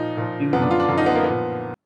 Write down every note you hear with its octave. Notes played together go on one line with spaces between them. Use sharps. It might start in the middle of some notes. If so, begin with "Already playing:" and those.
Already playing: A#2 F3 D#4
A#2 F3
F#2 D3 F3 B3
D4
F4
D4
F#2 D3 F3
D#4
B3
A#3
A#2 F3 B3